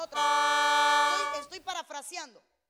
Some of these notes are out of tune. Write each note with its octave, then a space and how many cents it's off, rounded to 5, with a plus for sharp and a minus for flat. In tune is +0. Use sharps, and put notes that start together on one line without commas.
D4 +0 A4 +0 D5 -45